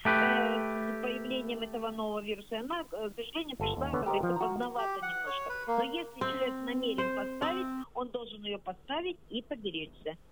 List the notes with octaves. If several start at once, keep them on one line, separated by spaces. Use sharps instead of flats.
A3 G4 B4
G1 A4
D#2
D3 B3 B4 C#5
G4 A#4 C5 D#5
F3
F#4 A#5
G4
F#5
C#5
B4
A#3
C4
C5
C4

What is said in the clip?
э, с появлением этого нового вируса, она, к сожалению, пришла, как говорится, поздновато немножко. Но если человек намерен поставить, он должен ее поставить и поберечься.